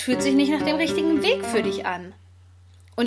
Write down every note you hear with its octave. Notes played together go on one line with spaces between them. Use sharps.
F#3
G3
F#3
G3
G3
A#3
A3
G3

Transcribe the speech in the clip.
fühlt sich nicht nach dem richtigen Weg für dich an. Und